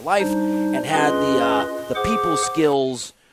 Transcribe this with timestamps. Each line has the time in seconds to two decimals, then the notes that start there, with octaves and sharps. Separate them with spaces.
0.20 G3 D4 D#4 C5
0.93 C#4 F4 G#4 B4 D#5 C6
1.96 G#4 C5 F#5 D6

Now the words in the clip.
life, and had the uh, the people skills